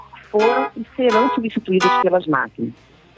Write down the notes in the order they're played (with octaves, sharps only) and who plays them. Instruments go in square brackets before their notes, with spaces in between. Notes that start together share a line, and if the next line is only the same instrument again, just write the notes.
[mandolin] A#3 C#4 G#4 B4
A#3 C#4 G#4 B4
B3 G4 B4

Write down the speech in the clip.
foram e serão substituídas pelas máquinas.